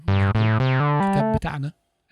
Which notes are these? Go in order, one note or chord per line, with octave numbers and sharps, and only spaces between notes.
G2
A2
C3
D3
G3
A3